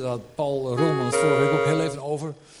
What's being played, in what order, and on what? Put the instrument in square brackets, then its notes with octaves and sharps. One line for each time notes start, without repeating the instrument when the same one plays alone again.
[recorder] F#4 [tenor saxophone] G#4
[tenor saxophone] C#3 [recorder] A#4